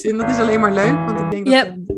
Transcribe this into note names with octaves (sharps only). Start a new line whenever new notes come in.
G#1
G#1
E3
E3